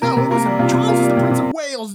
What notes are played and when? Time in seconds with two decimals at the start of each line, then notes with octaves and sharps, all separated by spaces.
0.02 C3 A#4
0.17 C3
0.31 A#3 A#4
0.45 G3
0.59 C3 F4
0.73 C3
0.88 A#3 F4
1.03 G3
1.17 C3
1.31 C3